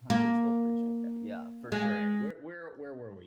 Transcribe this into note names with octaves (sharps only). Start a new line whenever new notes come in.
A#3
G#3